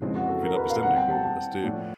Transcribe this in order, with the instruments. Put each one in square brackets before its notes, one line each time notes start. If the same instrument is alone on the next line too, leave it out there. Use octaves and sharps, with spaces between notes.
[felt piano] F2 C#3 E3 G#3 C4
[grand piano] F#4
A4
A#4
B4
F5
[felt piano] D3 G3 C4 [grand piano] F#5
[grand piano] G5
A5
A5
[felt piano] A2 F3 A3 D4